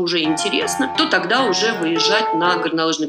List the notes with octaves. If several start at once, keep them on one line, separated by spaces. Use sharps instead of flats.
F2
F4
F2
G3
F#3
G#3
A4
B3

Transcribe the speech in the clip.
уже интересно, то тогда уже выезжать на горнолыжный